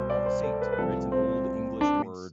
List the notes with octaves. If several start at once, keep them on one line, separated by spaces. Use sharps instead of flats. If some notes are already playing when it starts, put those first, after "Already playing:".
Already playing: C2 B2 C5
D5
C5
A4
B4
B4
C2 C3 F3 A4
C4
D4